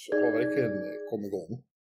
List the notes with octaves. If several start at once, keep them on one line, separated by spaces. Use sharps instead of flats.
D#4 G#4 D5 G#6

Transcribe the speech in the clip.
har verkligen kommit igång.